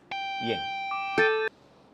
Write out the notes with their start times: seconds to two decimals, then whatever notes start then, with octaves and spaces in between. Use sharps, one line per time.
0.12 G5
0.91 D6
1.18 A4 G6 A6 D#7